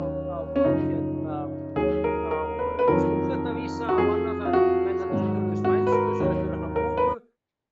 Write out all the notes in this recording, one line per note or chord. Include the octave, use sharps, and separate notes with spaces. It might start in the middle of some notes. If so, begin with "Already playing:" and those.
Already playing: D#2 D#3 F#3 C#4
C#4
F#2 C#3 F3 D#4
D#2 D#3 F#3 G#4
A#4
A#4
B4
B4
F2 D#3 F#3 A#4
F#4
F2 F3 G#4
F4
F#4
G#2 D#3 F#3
F#4
B4
A#4
D#2 D#3 F#3
A#4
B4